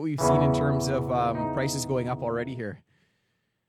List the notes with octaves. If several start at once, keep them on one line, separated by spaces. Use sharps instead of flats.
E2 C#3 E3
D#4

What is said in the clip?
we've seen in terms of um, prices going up already here.